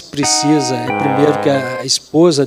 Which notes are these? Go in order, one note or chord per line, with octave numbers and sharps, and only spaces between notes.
D#4 F#5
G#2 B4 G5
C5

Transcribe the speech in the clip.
precisa, é primeiro que a, a esposa